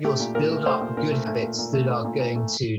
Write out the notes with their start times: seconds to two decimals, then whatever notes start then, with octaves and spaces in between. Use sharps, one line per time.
0.04 A3 G4
0.20 A#2
0.35 A#2 A#4
0.50 A3
0.66 A3 C5
0.81 A#2
0.97 A#2 A#4
1.12 A3
1.27 A3
1.43 A#2
1.59 A#2
1.73 A3
1.89 A3
2.05 A#2
2.20 A#2
2.35 A3